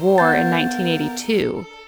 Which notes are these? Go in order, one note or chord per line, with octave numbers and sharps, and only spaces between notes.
B3 F#5 G6 A6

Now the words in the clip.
War in 1982,